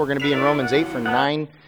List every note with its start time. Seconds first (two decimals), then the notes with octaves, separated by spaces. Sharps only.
0.20 D3 B4 B6 E7 F7
0.33 A2 E4 A#4 D5
0.59 F#5
0.73 D#2 E3 F#3
1.06 G3 B3 F#5 A5 D#6 G6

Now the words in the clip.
We're going to be in Romans 8 for nine